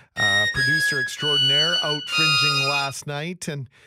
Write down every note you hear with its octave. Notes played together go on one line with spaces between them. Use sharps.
A#6
G#6
F#6
D#6 F6